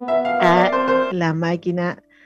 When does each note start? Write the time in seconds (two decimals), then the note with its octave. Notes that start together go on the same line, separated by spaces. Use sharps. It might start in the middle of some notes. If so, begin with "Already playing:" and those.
Already playing: B3
0.08 E5
0.25 F5
0.40 E5
0.56 D5
0.72 C4 C5
0.88 C5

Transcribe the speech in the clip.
a la máquina